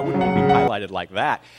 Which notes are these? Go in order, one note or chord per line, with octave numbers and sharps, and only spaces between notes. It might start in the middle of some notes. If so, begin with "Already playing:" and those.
Already playing: C#3 F5
F#3
F#5
C#3
F#5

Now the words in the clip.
wouldn't want to be highlighted like that.